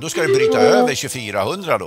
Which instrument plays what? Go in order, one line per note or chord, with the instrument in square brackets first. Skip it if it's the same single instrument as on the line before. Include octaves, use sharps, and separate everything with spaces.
[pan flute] F4
G4
A4
[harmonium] C4
[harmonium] B3 [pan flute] A4
[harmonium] B3